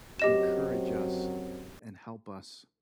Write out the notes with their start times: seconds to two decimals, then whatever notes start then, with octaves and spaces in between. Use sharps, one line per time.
0.19 F#2 F#3 C4 G4 D#5 E7